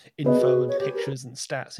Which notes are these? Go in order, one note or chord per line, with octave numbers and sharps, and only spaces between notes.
B3 G#4 B4 D#5
F#4
C#5
G4
A#4